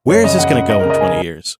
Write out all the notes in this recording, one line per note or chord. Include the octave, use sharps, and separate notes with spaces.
F#2 C#5
C#3 D#5
F#2 F#5
C#3
C#2 D#5
A#4
C#3 D#5
G#5